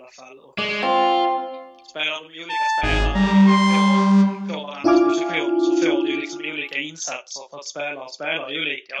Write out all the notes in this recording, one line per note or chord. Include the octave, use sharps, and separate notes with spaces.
G#3 D5
C4 F4
A5
G#1 G#4
G3 A#5
C6
D4 E4 F4 G#5 D6 F6